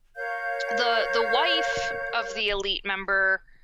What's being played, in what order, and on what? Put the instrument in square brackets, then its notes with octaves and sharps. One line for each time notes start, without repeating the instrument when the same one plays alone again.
[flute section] A#4 C#5 F5 G6